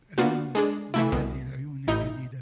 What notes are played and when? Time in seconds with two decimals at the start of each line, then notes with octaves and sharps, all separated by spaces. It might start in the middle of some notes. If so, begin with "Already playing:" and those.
0.18 A#3 B3 D4 F4 F#4
0.55 G#3 D4 G#4
0.94 E3 A3 E4
1.12 C2 B2
1.88 A1 D#4 E4 G6